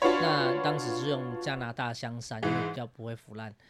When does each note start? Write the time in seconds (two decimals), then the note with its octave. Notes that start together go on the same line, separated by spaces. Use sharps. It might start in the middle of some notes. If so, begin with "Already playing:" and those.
0.02 D4 F4 F#4 B4 C#5
2.43 G#2 E3